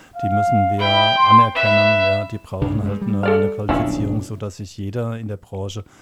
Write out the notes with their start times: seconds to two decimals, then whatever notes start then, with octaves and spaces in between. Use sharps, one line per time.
0.15 F5
0.79 E4 G5 B5
1.17 C6
1.55 B4 E5
2.61 C2 C#3 D4
2.83 G2 G#3
3.01 G3
3.23 A4 D5 F5
3.69 D#1 B1 F3 C#4 D4 E4